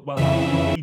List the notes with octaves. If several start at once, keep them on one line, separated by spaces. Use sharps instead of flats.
F2 C#3 E3 E5